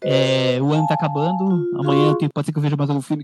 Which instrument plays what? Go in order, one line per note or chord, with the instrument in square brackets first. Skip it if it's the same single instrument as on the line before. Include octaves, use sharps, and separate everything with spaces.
[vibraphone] F#4 B4 C5 D#5
F5 G#5 A5
F4
F4 F#4 G#4 F5 C6 C#6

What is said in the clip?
É, o ano tá acabando, amanhã tenho- pode ser que eu veja mais algum filme